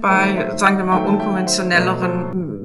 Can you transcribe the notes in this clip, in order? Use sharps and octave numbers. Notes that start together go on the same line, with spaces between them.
D#3 F#3 A3 C5 E5
C5 E5
D#5 F#5
D#3 F#3 A3 E5 G5
A5
E5 G5
F#5
C5 E5
B2 F#3 A3 B4 D#5
A4 C5